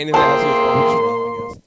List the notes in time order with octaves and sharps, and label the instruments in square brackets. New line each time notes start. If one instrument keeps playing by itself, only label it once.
[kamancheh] A#3 C6 [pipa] F4 C5 [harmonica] G#4 E5 G5 [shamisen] A5